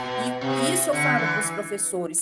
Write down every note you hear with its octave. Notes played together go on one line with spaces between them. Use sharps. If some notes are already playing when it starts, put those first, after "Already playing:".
Already playing: B2
C3
D3
E3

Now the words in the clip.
E isso eu falo para os professores.